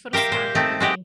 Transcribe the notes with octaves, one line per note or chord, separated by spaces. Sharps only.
G4 A#4 C5 E5 F5
A#2 C5
A3 C4 D#4
G#3 F#4 G4